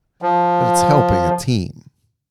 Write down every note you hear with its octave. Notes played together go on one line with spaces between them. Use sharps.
F3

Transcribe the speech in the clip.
But it's helping a team.